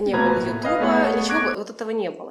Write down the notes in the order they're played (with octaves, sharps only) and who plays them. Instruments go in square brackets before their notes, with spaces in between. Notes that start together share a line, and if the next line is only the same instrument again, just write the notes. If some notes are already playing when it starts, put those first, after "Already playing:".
[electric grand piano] B2 A3 A#3 B4 A#5 G#6
A2
B4 D#5 F5
A3 B3 G#4 C#5 F#5
C#6 D6 F#6 G#6 A#6 D7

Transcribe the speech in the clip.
не было ютуба, ничего вот этого не было.